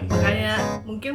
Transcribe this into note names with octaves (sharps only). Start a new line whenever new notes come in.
F#2
F2 G#2 C#3 F3 G#3
C#3 G#3 B3